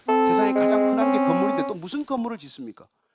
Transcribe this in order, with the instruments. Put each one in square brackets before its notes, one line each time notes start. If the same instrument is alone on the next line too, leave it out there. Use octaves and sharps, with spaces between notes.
[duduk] C4 [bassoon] A4
[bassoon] G#3
C#4